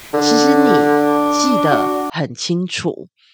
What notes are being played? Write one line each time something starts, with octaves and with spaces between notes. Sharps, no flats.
D3
D4
F#4